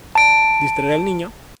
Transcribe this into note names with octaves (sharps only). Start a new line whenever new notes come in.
A5 D7